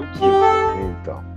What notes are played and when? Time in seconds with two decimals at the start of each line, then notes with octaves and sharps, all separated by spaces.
0.21 G4
0.41 A4